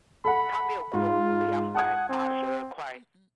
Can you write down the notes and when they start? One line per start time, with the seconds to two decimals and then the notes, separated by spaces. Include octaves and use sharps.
0.25 A4 F#5 B5
0.94 G#2 F4
1.75 F#5 A5 D#6 G#6
2.09 C4